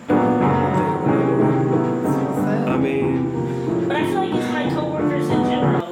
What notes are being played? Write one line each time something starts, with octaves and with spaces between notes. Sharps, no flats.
A#2 F#3 B3 D4
F#2 C#3 F#3
G#2 D#3 F#3
C3 E3 G#3 C#4
C3 D#3 G#3 C#4 E4
A2 F#3 B3 E4
C#3 F#3 A3 C4 D#4
G2 D3 G3 B3 D4
E2 C#3 E3 G#3
E2 C3 E3
C3 F3 A#3
A2 F3 G#3 C#4 E4
G#2 F3 A3 C4
B2 F#3 A#3 D#4
F2 C#3 E3
D3 F3 A3 D4
E2 B2 F#3 B3 D#4
C#3 F3 A3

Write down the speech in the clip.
Um, I'm gonna think of another one. What's that? I mean, But I feel like it's my coworkers in general.